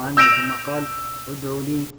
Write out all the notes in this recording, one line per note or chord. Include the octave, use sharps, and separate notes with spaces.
E6 G6 A#6 D7 E7 F7